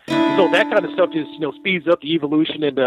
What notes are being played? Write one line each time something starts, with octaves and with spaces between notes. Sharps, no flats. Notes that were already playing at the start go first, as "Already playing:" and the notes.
D4 E4 D#5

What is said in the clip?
And so that kind of stuff just, you know, speeds up the evolution and the,